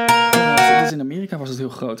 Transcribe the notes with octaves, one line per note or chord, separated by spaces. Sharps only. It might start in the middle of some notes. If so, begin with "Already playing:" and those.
Already playing: A#3
A#4
A#3
F#4